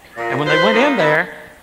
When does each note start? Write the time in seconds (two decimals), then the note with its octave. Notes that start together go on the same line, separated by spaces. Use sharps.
0.17 A#2
0.46 F#3 B4 C5
0.72 F#3 A#3 D#4
0.98 B3 E4